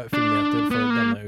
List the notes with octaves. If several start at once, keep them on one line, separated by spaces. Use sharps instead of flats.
D4
B3
A#3